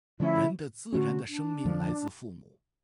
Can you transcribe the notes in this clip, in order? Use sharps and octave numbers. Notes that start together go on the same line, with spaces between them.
D3 F3 A3 C#4 E4
D3 F3 A3 C#4 F#4
D4
F2 D3 F3